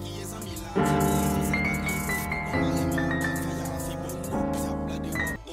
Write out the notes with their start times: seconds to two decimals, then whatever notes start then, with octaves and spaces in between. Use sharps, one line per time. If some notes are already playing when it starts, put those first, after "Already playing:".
Already playing: G2 D3 F3
0.76 D#2 D3 G3
1.54 C7
1.65 C#7
1.86 C#7
2.09 B6
2.32 C7
2.53 F2 C#3 E3 B6
2.98 A6
3.11 A#6
3.24 A6
4.31 D#2 D#3 G#3 C#4
5.15 B6
5.20 A#6